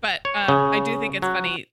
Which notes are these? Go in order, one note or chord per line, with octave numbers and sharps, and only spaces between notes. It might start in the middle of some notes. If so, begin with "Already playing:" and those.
C#5
C#3
F#3